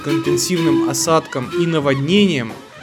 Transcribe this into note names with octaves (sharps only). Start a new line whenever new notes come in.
E4
F4
E4
F4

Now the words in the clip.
к интенсивным осадкам и наводнениям,